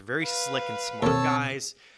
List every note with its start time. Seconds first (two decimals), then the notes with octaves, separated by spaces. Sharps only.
0.23 B4 F5
1.02 D#2 B2 C4 A4 C#5 A5 E6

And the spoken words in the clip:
Very slick and smart guys.